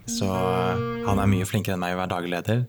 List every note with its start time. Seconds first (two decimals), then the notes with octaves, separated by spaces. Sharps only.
0.08 A#3
0.34 B2 A#3
1.08 C#2 G#2 C4